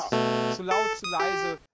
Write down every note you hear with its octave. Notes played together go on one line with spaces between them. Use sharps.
B2 A3
A4
D#6
G4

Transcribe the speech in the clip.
es zu laut, zu leise?